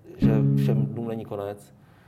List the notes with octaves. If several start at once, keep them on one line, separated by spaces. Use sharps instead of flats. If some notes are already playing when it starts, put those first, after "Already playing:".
C#3 G#3 C#4